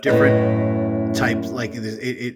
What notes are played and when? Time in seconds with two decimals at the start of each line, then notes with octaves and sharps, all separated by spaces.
0.06 F#2 A2 B4 D#5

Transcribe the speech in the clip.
different types like it, it